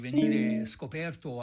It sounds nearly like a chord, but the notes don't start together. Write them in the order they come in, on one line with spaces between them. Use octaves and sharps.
D4 D#4 A3